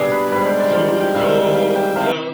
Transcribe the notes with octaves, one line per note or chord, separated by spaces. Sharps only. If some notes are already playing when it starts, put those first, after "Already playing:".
Already playing: B2 G3 D4 G#4
B4
G#2 G3 B4
C5
D5
C5
C5
G5
G#2 G3 F5
F5
G5
C3 D#3 G#3 F5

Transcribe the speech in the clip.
su nota